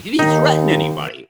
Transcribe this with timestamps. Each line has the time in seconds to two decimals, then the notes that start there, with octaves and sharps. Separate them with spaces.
0.19 D#2 D#3 D#4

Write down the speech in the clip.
Did he threaten anybody?